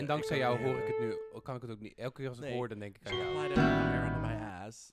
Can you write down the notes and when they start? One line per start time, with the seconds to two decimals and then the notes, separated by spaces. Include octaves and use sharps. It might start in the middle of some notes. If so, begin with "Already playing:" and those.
0.13 A4
3.10 F#4 C7 G7
3.56 A1 D#3 G3 A#3 B3 C#4 E4
4.10 D#4